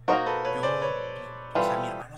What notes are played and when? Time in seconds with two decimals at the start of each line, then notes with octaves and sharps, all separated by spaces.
0.08 A#3 D#4 F#4 A#4 C5
0.26 A4 B4
0.45 B4 C#5
0.63 C5 D5
0.82 B4 C#5
1.55 E3 G3 C4 F4 A4 B4